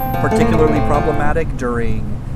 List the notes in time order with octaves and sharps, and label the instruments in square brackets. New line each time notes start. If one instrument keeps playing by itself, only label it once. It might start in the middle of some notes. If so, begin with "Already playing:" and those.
Already playing: [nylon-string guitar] C4
F3
A3
A2 A#3
A3
A#3
A2
C4
F3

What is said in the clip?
particularly problematic during